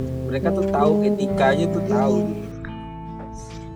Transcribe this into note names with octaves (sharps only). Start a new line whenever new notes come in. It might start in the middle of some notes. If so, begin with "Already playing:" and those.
Already playing: C3
G3
G#3
G3
G#3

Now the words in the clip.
Mereka tuh tahu etikanya tuh tahu gitu.